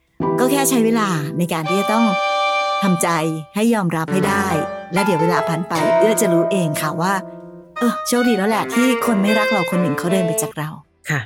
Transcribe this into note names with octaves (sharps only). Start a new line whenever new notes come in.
E3 G4 B5
D5 G5
D3 F#3
F#2 F#3 G#3
D5 G5
G#5 A5 B5 F6 C7 D7
A4
G#4 E5
E3 F3 D#4 E4
D#5
F#5
C3
A#3
E2
C5
D3
A3